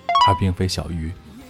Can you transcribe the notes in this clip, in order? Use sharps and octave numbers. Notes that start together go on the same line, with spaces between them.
F5
C#6
B5